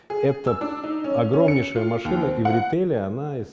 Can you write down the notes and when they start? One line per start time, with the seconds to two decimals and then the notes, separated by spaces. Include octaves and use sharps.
0.10 G#4
0.47 E6
0.61 D4
0.84 D#4
1.04 C#4
1.33 C#4
1.48 C#7
1.76 F4
2.05 D#2
2.21 C4
2.45 F#5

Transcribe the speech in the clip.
Это огромнейшая машина, и в ритейле она